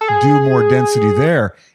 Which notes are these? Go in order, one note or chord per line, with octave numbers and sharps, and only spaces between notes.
A4
G#4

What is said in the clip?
do more density there."